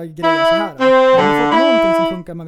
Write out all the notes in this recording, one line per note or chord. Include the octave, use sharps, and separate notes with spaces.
E4
C4
D3
E4